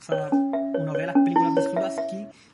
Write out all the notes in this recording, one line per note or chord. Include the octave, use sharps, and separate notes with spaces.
C#5
C#4
E5
C#5
C#5
C#4
E4
C#5
E5
E5